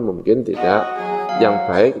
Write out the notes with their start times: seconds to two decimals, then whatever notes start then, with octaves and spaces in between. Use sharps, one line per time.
0.53 F#4 D#5
0.96 F#3 G#4
1.29 F#3 F5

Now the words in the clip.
mungkin tidak yang baik